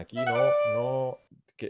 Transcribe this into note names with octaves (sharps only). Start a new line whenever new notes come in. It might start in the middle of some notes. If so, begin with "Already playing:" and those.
E5
F#5
D5